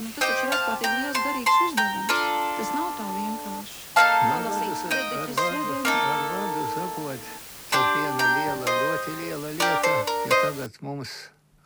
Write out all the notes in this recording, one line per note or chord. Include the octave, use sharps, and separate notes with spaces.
C4 G4 D#5 G5
F5 A5
G5 A#5
A5 C6
A5 C6
G5 A#5
D4 F4 A4
A#3 D#4 A4 F5 A5
D#5 G5
C5 D#5
A#3 D#4 A4
D4 G4 A5 C6
G5 A#5
C5 D#5
D4 G4 A#4 D5
A4 C5
A#4
C5 D#5